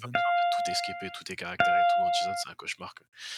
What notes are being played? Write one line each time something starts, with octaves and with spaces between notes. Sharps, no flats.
F5
F5